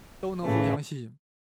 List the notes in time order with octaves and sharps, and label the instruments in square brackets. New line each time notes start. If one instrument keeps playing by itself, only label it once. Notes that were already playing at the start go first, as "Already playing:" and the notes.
[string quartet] A2 E3 A3 [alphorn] C#3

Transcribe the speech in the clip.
都能互相吸引，